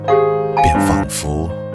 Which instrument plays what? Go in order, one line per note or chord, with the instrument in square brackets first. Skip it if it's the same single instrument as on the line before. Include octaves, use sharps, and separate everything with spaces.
[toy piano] G4 F5 [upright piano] G#4
[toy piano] F5 G#5 A5
[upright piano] G2